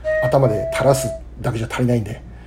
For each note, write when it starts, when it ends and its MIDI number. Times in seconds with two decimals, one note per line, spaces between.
0.04 0.29 75
0.40 1.14 76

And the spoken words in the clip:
頭で垂らすだけじゃ足りないんで、